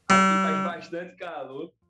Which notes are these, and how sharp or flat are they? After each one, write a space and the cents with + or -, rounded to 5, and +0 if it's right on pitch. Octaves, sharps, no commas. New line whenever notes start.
G3 -40